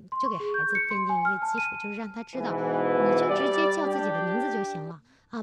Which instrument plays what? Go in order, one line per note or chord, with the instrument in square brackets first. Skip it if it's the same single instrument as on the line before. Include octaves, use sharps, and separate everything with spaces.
[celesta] C6
C#6
G#4
G6
C#7
C6
G#5
F6
A5
D#7
[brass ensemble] G#2 B2 E3
G3 D5
D4 G4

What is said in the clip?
就给孩子奠定一个基础，就是让他知道，你就直接叫自己的名字就行了啊。